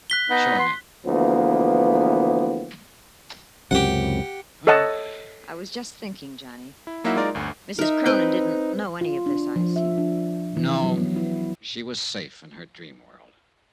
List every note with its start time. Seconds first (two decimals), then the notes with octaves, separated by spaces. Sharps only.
0.10 F#6 B6 G7
0.30 B3 D#4
0.59 C6
1.07 D2 E3 F3 A#3 B3
3.71 C#2 F#2 C3 G4 F#5
4.67 A4 C#5 D#5 F#5 A5
6.87 E4
7.04 F#3 A#3 D#4 E4 E5 F#5
7.16 G#3 D#4 F4 A#4 D5
7.35 G1 D2
7.79 D#4 A#4 E5
8.06 C4 B4 G5
9.01 F4
9.26 D4
9.56 F3
9.76 E5
9.98 D4
10.57 E3
10.84 F#3
10.98 B3
11.16 E4